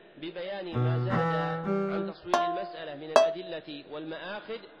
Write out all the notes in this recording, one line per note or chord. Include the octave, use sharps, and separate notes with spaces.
B2
E3
G3
F4
E5